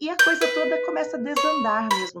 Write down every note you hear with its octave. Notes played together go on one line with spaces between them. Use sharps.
G6
B4
C#5
B5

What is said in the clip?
e, a coisa toda começa a desandar mesmo